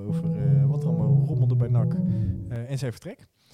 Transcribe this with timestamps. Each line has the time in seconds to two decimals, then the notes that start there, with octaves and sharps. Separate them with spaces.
0.09 E3
0.24 E3
0.40 C#3
0.70 D3
0.86 E3
1.01 C#3
1.32 B2
1.63 B2
1.78 E3
1.94 F#3
2.09 A2
2.25 F#2